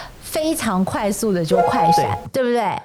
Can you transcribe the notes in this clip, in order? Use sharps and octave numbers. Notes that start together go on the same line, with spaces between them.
B4
F5
G#5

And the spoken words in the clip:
非常快速的就快闪，对，对不对？